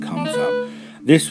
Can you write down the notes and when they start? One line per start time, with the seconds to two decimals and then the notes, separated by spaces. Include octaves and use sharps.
0.16 D4
0.25 D#4
0.33 B4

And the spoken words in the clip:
comes up, this